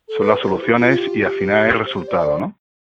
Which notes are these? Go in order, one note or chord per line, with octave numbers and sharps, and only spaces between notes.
A4
B4
C5
G4
E4
F4
G4
G4
C5
D5